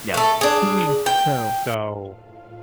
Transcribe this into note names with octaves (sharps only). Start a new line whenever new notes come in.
A3 A4
D4 G#4
G5